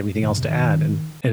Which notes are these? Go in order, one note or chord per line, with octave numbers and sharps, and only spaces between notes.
A#2
D#3
G2
C3
D#3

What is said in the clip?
have anything else to add? And, and